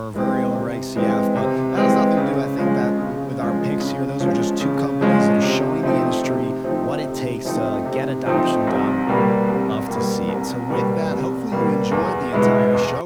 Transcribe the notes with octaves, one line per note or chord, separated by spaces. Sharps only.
E3 G#3 C4
C3
E3 G#3 C4
C3
E3 G#3 C4
C#3
F3 G#3 C#4 F4
C#3
F3 G#3 C#4 F4
C#3
F3 G#3 C#4 F4
C#3
F3 G#3 C#4 F4
C3
F3 A3 C4 D#4
C3
F3 A3 C4 D#4
C3
F3 A3 C4 D#4
C3
F3 A3 C4 D#4
C2
B2 G3 A#3
C2
B2 G3 A#3
C2
B2 G3 A#3
C2
B2 G3 A#3
E2
B2 G#3 B3 E4
E2